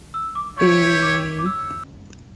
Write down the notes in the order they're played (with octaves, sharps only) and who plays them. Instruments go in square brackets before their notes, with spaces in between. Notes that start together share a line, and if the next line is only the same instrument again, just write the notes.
[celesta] E6
D6
[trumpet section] E4 G4 C#5 G5 [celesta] C#6
[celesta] D6
D6
E6